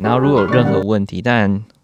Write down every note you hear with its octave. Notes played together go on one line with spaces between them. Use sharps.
D4 F#4 G#4 A4 D#5
D#1 G4 F#6
B5 C6 F6
C3 D#3 A4 D5 C#6 A6
G3 C#4 A#4 F#5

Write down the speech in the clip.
然后如果有任何问题，当然